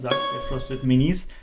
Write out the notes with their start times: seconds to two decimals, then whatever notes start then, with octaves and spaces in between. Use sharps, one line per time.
0.11 C#5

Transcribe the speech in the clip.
sagst, der Frosted Minis,